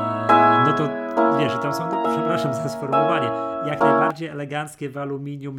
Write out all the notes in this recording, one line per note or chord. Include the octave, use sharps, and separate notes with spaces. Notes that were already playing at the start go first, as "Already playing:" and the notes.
Already playing: B3 D#4 C#5 E5
G#3 B3 E4 E5 G#5
A#3 C#4 E4
A#5
A#3 E4 E5 G#5
A#3 C#4 E4 E5 G#5
A#3 C#4 E4